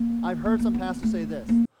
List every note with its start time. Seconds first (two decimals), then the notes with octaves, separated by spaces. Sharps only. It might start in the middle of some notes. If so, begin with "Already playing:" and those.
Already playing: A#3
0.46 A#3
0.59 A#3
0.74 B3
1.03 A3
1.49 A#3